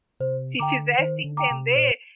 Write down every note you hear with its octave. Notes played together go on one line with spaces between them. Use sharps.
C3 C5
D3 G5 A#5 D6
D#3 C5
D3
G5 A#5 D6
C3
A#2 C5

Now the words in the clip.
se fizesse entender